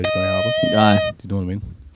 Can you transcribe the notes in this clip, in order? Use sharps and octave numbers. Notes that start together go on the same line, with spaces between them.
D#5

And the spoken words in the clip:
it's going to happen. Aye. Do you know what I mean?